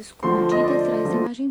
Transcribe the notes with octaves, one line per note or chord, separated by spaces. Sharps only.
D3 F3 A3 C4 C6
D#5
D5
D3 F3 A3 C4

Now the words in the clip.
escondida atrás da imagem